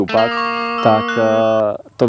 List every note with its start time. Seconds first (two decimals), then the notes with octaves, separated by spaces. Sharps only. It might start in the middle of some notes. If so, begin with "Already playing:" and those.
0.09 A3
0.17 A#3 D#6
0.31 D6
0.37 C#6
0.58 D6
0.78 E6
1.08 F#6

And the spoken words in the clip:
upad, tak uh, to